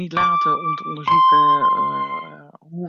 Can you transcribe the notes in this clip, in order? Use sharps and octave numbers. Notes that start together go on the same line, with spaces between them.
D6
C6